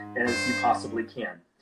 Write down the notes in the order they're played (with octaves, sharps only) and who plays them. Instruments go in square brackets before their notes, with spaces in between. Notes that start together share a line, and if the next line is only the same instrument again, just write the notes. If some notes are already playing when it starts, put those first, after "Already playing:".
Already playing: [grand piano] G#2
[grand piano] G2 [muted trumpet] C5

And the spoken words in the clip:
as you possibly can.